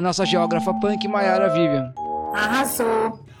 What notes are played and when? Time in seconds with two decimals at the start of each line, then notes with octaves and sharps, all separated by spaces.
0.22 A3 G5
1.18 C5 E5
1.97 D#2 G#5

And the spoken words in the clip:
nossa geógrafa punk Mayara Vivian. Arrasou.